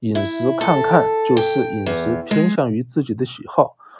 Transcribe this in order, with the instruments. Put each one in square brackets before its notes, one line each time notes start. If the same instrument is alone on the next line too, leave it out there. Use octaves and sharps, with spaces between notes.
[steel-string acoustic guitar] E4
A4
G5
E2
G#3